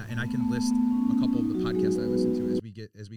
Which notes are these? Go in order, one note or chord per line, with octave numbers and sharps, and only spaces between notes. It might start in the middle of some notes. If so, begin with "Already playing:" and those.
A3
B3
A3
B3
A3
C#4
C#4
D#4
F#3 F#4
G#3 G#4
B3 B4